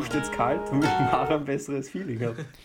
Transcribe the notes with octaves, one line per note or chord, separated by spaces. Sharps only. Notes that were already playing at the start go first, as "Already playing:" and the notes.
G#3 A#4
F#4 A4 A#4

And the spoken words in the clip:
duscht jetzt kalt, damit er nachher ein besseres Feeling hat.